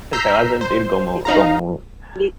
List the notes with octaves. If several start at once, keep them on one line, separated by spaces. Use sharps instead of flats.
A#5 E6 G6 B6 C7
C5
D#4 F5 A#5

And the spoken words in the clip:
se va a sentir como... como...